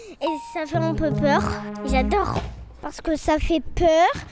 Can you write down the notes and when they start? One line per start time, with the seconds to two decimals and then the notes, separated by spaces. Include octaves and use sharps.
0.27 A#5
0.74 C3 G#3
1.11 D3
1.89 A#1